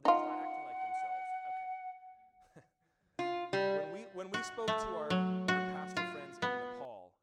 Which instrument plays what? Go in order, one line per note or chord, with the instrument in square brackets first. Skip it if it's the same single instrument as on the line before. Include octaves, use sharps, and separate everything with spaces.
[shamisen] D#4 F4 [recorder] F#5
[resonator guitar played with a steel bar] F4
G3
[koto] F#4
A3
F#3
F#4
F4
B3